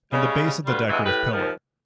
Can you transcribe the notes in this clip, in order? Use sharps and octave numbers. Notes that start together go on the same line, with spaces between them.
C#3 G3 G#3 C#5
D2 G3 F4 B4
E2 G2 E3 G#3
A2 G4 B4
D#2 D#3 F3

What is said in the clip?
and the base of the decorative pillar.